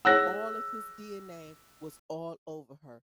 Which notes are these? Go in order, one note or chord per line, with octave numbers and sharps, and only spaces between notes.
G#4 C#5 F#5 E6 F#6 A#6